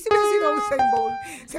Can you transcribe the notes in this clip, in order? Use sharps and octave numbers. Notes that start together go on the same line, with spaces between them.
G#4
G5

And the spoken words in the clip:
si hubiese sido Usain Bolt? Se